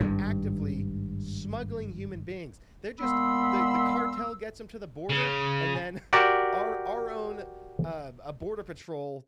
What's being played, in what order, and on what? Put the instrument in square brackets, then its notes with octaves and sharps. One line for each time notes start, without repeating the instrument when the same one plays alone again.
[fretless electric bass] G#1 G2
[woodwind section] A#2 G#3 B3 B5 C6 E6
[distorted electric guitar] C#3
[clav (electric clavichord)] F#4 G4 A#4 D5